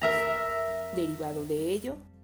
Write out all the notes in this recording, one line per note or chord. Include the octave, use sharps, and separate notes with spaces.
A#4 E5 A#5